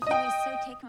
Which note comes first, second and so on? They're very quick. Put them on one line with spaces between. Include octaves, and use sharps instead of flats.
D#6 D#5 G5